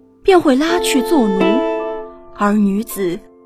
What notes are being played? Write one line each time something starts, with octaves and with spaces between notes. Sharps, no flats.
A4
E4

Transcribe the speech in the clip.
便会拉去做奴，而女子